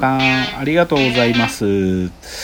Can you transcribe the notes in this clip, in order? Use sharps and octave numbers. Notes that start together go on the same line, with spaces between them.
G#3
A3
A#3
C4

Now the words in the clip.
カンありがとうございます。